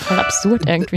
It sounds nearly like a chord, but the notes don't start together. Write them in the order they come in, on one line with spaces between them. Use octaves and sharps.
D5 E5 F#5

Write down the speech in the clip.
Voll absurd irgendwie.